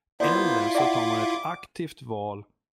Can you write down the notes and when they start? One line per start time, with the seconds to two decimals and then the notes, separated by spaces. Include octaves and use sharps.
0.20 A#3 B3 E4 F4 C5 D5
0.75 D5 E5 F#5 D6